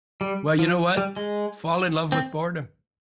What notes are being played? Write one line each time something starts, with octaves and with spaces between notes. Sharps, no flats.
G3
F3
G3
G#3
C4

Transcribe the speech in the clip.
Well you know what? Fall in love with boredom.